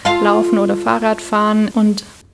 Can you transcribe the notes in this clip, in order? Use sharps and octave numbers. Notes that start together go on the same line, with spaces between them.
F4 A4 F5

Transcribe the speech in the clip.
Laufen oder Fahrradfahren und